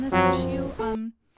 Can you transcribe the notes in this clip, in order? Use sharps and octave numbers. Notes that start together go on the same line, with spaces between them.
F#2 F3 F#3 C4
A4